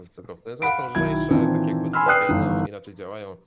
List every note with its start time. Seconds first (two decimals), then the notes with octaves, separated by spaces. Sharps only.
0.62 F5 F#5 B5 D7
0.95 B1 D#3 E4 G#6
1.30 A#2 D#3 E3 C4 D4
1.93 G#5 B5 C6 E6 F6
2.06 B4 D5 G5 D#6 F#6 C7
2.29 G1 D#3 E3